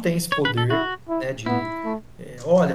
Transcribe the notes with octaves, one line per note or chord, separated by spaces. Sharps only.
C#5
B4
A4
E4 F#4
E4
B3 E4
A3